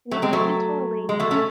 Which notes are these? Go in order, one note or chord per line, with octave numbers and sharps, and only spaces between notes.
F#3 A3
G#3 C4
F#3 A3
G#3
F#3 A3
A3 C#4